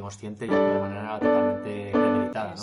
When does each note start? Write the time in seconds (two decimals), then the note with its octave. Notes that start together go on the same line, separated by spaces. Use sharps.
0.48 G3 D4 A4 D5
1.21 B3 D4 A4 D5
1.93 B3 D4 A4 D5